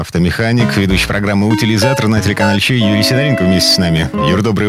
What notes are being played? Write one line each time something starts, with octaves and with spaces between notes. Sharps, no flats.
C#3 G#3
A#1
D#4
C#5 A5
F#2
C#5 A5 F#6
C4 D#4 C#5 D#5 E5
G#3 C5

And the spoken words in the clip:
автомеханик, ведущий программы «Утилизатор» на телеканале Чей Юрий Сидоренко вместе с нами. Юр, доброе